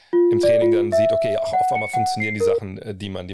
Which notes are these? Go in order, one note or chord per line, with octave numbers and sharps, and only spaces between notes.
F4
D5
F4
E5
F#5
C#7
F#5
C7
A#4